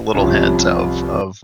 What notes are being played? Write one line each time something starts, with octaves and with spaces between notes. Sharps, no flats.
C2 C3 F3 C#4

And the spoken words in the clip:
little hint of of